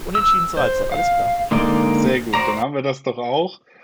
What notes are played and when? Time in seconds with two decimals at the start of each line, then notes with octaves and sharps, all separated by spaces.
0.15 E6
0.57 C5
0.92 F5
1.51 D3 G#3 A#3 D#4 D5
2.34 F#4 C5 D5 A#5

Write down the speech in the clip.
Unentschieden zur Halbzeit, alles klar. Sehr gut, dann haben wir das doch auch